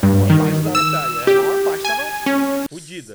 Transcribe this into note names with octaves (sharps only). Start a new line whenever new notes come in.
G2
D#3
E6
G4
G#5
C#4